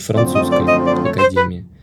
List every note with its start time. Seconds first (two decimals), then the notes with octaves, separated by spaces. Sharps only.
0.14 F#2 D3 F3 A3 C4 D5
0.33 D#5
0.50 D5
0.67 D#5
0.84 D5
1.02 C#5
1.19 C5
1.37 B4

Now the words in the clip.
французской академии,